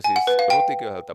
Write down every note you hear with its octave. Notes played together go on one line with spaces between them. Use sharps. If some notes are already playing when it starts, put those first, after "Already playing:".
G#5
F#5
B4
F5
G5